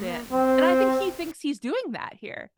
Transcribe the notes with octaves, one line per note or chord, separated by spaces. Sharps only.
C4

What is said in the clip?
Mm-hmm. And I think he thinks he's doing that here.